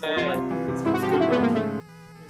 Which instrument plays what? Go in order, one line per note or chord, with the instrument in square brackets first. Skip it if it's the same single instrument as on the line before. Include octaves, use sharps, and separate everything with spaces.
[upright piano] C2 [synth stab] F4
[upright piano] C3
E3
C3
[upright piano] G#2 [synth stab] E4
[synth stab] F#4
[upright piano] F3 [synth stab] G4
[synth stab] F#4
[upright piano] F3 [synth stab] E4
[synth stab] B3
[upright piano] G#2
[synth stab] A#3
[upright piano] C#3 [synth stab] A3